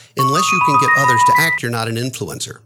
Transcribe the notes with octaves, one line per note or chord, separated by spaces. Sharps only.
C#6
D#6
D#7
B5
D#6
A#6
B5
B5
B6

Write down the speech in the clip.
unless you can get others to act, you're not an influencer.